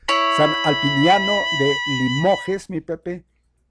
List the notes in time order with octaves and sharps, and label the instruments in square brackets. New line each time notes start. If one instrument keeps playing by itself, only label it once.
[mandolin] E4 C#5 [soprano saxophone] B5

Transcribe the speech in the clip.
San Alpiniano de Limoges, mi Pepe.